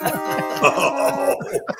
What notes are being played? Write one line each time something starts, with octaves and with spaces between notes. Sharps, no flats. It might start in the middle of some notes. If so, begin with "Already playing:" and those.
Already playing: D#4
G4
C5
D#4
C#4
C#4
G4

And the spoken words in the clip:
oh,